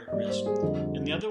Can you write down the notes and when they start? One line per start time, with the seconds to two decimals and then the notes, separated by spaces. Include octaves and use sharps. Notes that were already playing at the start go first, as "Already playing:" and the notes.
0.08 D#5
0.12 G#2 G3 A#3 D5
0.29 C5
0.46 G#4
0.62 F2 D3 G3 D#5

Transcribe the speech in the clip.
at risk. And the other